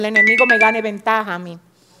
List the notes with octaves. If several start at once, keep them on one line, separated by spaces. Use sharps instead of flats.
B6
C#7
E7
G#6
D7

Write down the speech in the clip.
el enemigo me gane ventaja a mí